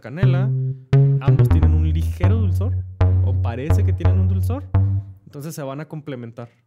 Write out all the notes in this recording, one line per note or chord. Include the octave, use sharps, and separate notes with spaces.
C3
C#3
C3
B2
F2
E2
G2
F#2
F#2
F#2
F#2
G2